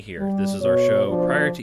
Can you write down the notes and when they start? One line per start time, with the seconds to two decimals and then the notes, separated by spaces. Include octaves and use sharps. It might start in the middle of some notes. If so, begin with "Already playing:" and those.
0.18 G3
0.61 B2 C#5
1.07 B2 F3 D4 C5 D5